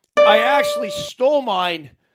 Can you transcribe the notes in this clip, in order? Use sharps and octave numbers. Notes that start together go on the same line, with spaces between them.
D5